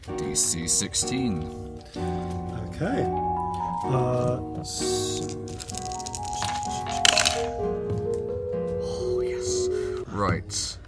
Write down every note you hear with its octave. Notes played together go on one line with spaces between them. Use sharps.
D#3 A#3 D4 F#4
D#3 A#3 D4 F#4
F2 F3 B3 D4 F#4
F2 F3 B3 D4 F#4 F#5
G#5
B5
A#5
G#2 D#3 A#3 D#4 F#4 F#5
G#2 D#3 A#3 D#4 F#4
B2 G#3 B3 F#5
A#5
G#5
G#5
B2 G#3 B3 F#5
F5
D#5
A#4
A#2 F3 G#3 G#4
G#4
A#4
B4
A#2 F3 G#3 B4
F#4
A#2 G#3 D4 F#4
G#4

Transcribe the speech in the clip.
DC 16. Okay. Uh, so, Oh, yes. Right,